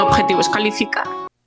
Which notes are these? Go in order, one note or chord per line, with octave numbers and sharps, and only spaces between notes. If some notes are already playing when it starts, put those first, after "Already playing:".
Already playing: C#4 E4 F#4
E4
F#4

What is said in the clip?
objetivo es calificar.